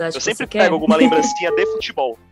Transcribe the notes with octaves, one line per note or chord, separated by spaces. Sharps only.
G#5
A4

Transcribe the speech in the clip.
Eu sempre pego alguma lembrancinha de futebol.